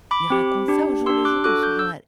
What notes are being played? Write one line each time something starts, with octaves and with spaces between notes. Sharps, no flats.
B5 D6
C4 G4
D4 G4
D4 G4 C6 E6
D6 F#6
D4 F#4 A4 D6 F#6
G6
E6 G6